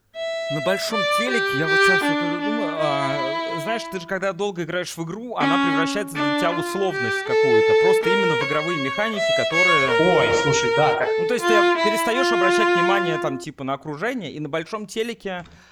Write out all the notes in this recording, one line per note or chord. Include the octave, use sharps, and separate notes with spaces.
E5
D5
G4
G4
D4
D4
E4
C#4
D4
F4
G4
A4
A#4
C#5
E5
C#5
A#4
A4
F4
E4
F4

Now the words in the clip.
на большом телеке, я вот сейчас вот это думаю, а, знаешь, ты же когда долго играешь в игру, она превращается для тебя условность какую-то, просто именно в игровые механики, которые... Ой, слушай, да, как... Ну, то есть ты перестаешь обращать внимание там типа на окружение, и на большом телеке,